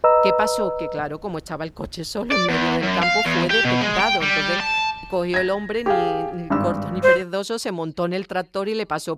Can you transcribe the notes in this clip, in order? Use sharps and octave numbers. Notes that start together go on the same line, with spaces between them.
B4 D#5 A#5 E6
D5
E2
F#2
F5
E2
G4
B2
G#3
G5
G3
A5
G#6 A#6
G4 G#4 F5
G#1 G2 E6
C5